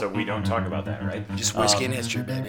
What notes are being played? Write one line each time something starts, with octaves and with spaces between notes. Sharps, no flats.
A#2
A2
G#2
G2
F#2
G2
G#2
G2
G#2
G2
G#2
F#2
G#2
A2
A2
A#2
B2
C3